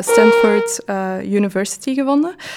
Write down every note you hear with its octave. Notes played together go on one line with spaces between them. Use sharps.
A#4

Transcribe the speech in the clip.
Stanford uh, University gevonden,